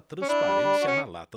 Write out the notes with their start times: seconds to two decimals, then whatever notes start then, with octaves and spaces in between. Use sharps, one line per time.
0.22 C#4
0.29 D4 E4
0.47 G3
0.63 G3
0.81 F#4
0.87 C#4